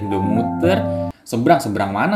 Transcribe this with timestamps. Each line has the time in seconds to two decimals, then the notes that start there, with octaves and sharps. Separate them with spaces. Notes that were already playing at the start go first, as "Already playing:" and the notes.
Already playing: G2 A5
0.11 G5
0.24 F3 C4
0.37 F5
0.63 G2 D5
0.85 D5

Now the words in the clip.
Udah muter seberang seberang mana?